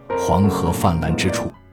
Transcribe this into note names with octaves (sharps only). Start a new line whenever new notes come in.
F2 A#4 C5
C#3 F#3 A3 C#4
A#1
A2 F3 G#3 B3
D5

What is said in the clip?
黄河泛滥之处，